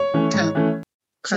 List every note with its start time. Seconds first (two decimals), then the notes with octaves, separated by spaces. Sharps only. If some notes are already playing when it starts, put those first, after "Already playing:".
Already playing: C#5
0.14 E3 A3 C#4
0.34 G#2
0.55 E3 A3 C#4